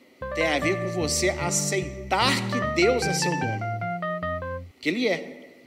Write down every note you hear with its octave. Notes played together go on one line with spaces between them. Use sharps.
C2 C5
D5
C5
A#2 F3 D5
D#2
D3
G3
C2
A#2 G3
D5
D2 D#5
F5
D3 F3 G5
A5
A5
A2 G5
F5
F3 F5
D#5
F2 D#5
C5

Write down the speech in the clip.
Tem a ver com você aceitar que Deus é seu dono. Que Ele é.